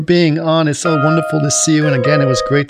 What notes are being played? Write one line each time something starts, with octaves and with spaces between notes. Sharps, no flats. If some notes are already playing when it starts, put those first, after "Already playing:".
D#5 F5 F6
B4 C5 G#6
D#5